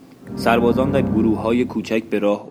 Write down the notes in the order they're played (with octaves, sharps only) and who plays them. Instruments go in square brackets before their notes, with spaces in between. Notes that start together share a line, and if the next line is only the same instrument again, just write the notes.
[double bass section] F1 C2 G2 C#3 G3 A#3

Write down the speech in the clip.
سربازان در گروه های کوچک به راه